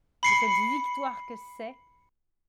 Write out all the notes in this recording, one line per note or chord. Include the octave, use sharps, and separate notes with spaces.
B5 C7 C#7